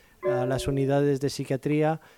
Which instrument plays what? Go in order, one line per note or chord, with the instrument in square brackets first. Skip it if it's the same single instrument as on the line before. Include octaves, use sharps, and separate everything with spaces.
[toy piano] F#4 G#4 D5 D#5 F#5